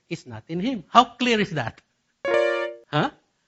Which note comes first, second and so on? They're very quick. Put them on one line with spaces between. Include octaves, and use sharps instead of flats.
C#5 F4 A#4 D5